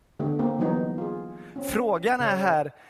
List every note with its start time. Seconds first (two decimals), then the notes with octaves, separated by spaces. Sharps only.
0.20 D3 A3 B3 G4
0.39 A#3 C4 G4
0.59 E3 F#3 G3 B3 D#4
0.98 F4 G#4
1.56 C4 C#4
2.20 C#3 C#5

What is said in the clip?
Frågan är här,